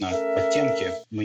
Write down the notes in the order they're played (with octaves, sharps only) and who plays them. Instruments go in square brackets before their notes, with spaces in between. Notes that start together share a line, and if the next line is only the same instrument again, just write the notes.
[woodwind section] A3 C#4 A#4 E5